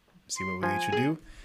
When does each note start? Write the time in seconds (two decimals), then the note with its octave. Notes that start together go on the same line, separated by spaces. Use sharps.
0.37 C6
0.63 F3 G#5
0.92 G#4